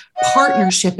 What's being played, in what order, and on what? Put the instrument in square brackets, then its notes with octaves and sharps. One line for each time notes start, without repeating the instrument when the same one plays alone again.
[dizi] D#5 [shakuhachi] F#5
[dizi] C#5